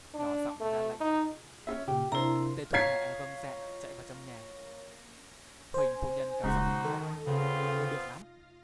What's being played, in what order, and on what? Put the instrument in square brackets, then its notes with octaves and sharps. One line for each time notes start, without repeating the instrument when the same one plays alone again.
[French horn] D4
A3
D#4
[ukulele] C#4 F4 E5
[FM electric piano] A#2 C#3 [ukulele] G4
[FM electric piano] C3 D4 E5 [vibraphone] E4 A#5 [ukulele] A#4 C5
[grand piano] C#5 F5 A#5 G#6 B6 C7
[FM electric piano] C5 G#5
[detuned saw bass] D#1 [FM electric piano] C#3 G#3 [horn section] D#4 F#4 C5
[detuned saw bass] D#3 [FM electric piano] A4
[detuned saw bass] C#3 [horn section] B3 C4 F4